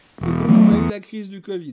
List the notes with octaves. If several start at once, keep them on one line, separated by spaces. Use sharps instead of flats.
E1
D#3 F#3 A3
E2